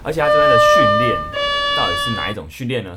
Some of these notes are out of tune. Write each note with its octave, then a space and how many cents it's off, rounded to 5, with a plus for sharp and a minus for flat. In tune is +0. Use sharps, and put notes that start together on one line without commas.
D5 +35
D5 -40